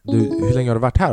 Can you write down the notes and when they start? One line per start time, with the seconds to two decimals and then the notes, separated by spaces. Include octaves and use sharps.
0.08 C#4
0.20 G#4
0.31 E4
0.42 B4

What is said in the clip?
Du, hur länge har du varit här?